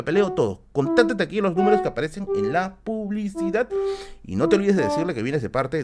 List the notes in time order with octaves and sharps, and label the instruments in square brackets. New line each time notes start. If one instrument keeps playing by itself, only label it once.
[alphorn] F#4
E4
F#4
G4
E4
G4
E4
D4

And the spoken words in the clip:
papeleo, todo. Contáctate aquí los números que aparecen en la publicidad y no te olvides de decirle que vienes de parte